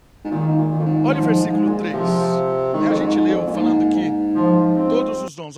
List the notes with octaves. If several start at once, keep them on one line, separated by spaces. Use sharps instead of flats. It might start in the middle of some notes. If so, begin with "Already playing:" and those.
G#2
A#2 D#3
G#2
A#2
D#3
F2
G#2
A#2
G#2 F3
G#2
G#3
A#2
C3 F3
D#3 G#3
F2
G#2
F2
A#2
G#2 A#3
G#2
F3
C4